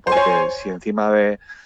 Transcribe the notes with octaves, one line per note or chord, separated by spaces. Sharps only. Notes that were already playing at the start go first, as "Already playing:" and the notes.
C5 C#5 G#5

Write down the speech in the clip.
Porque si encima de,